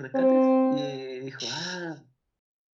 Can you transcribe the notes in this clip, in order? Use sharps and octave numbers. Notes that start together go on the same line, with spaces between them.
C4